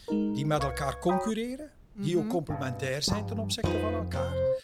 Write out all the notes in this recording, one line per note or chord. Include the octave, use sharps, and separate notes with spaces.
G#3 D#4 A#4
C2 B4 F5 C#6 G#6
F#4 C#5 G5 A#5 B5 D#6
G2 B2
G2 F3 G3
F2 F3 D#4 B4
C3 C5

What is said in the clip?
die met elkaar concurreren, die ook complementair zijn ten opzichte van elkaar.